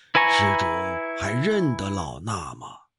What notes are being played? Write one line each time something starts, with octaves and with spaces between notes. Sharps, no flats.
E4 B4 G#5 A#5 C#6